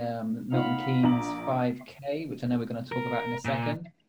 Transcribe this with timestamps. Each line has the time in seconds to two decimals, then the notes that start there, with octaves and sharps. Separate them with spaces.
0.52 D#4 F4 F5 F#5 B5
1.03 A#1 A#5 D6 F#7
2.92 A#4
3.45 A#2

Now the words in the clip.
um, Milton Keynes 5K, which I know we're going to talk about in a second.